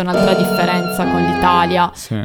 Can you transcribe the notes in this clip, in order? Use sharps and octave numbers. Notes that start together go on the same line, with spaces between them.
B1 D3 G3 A#3 D#5 E5 F6
F2 G#4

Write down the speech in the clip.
un'altra differenza con l'Italia, Sì.